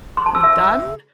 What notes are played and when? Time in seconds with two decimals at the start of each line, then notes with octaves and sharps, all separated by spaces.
0.17 C6
0.26 A5
0.35 E6
0.43 E5